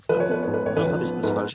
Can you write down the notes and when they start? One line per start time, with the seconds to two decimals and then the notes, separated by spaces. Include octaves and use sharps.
0.09 F3 B4
0.20 C#5
0.29 B3 B4
0.43 G#2 C#5
0.54 B4
0.66 A1 C#5
0.77 B4
0.85 F3
1.05 B3
1.23 G#2 B4